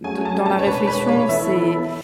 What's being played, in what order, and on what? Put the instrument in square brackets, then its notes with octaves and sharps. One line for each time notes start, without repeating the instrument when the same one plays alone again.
[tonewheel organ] F#3 A3 C#4 G#4 [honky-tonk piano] G#5
[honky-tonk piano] A5
A5
C#5
[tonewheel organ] B2 G#3 D4 [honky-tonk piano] B4
[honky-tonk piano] B4
C#5
[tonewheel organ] E3 B3 E4 A4 [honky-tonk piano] E5